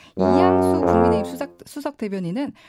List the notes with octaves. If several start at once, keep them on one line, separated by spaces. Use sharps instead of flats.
F#2
F2